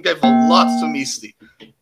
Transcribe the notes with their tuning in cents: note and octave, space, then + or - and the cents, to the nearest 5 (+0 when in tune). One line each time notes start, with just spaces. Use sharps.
A#3 +20 G5 -20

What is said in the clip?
gave a lot to Misty.